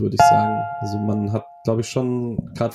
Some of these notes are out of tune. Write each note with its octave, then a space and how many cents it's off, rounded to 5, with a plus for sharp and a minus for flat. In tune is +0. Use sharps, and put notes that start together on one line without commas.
F5 +0 G#5 +45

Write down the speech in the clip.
würde ich sagen. Also man hat, glaube ich, schon gerade